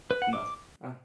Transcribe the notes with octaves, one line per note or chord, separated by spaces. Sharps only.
B4
F#5
D6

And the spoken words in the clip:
Non. Ah.